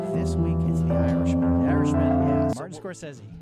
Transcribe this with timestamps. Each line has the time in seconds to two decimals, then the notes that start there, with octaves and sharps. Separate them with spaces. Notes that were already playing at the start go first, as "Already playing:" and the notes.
Already playing: F3 G3 E5
0.13 E2
0.38 E3
0.65 E2
0.90 F2 D5
1.17 F2
1.42 F2
1.68 D3
1.94 F2 E5
2.11 F5
2.20 D3
2.27 E5